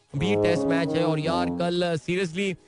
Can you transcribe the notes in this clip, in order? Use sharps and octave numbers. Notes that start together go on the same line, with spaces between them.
G#2
C#3
D#3
F2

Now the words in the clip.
भी टेस्ट मैच है और यार कल सीरियसली